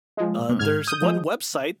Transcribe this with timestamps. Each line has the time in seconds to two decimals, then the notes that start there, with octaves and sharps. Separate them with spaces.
0.17 F3 G#3
0.59 G#2 F6 G#6
0.88 D#6 G6
1.02 F3 G#3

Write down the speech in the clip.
Uh, Hmm. There's one website